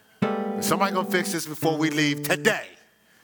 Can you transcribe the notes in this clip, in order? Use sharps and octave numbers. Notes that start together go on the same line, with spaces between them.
G3 G#3 A#3 B3 A4
D3